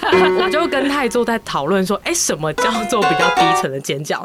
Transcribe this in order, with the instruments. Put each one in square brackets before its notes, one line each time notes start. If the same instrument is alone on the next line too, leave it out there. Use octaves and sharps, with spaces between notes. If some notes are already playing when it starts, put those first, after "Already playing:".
[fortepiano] F#3
[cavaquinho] B4 E5
F4
A4 C5 C#5 F#5
G#4 B4 F5 G#5
F#4 G4 D5 A#5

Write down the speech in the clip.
我就跟泰座在讨论说，哎，什么叫做比较低沉的尖叫？